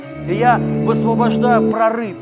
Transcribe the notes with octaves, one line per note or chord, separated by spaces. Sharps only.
D2 D3 A3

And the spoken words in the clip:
И я высвобождаю прорыв,